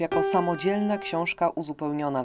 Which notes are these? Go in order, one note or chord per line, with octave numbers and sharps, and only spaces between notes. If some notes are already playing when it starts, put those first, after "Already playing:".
G4